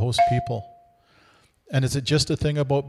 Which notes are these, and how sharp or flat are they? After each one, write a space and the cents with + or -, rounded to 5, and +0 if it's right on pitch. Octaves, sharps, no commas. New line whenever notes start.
F5 -5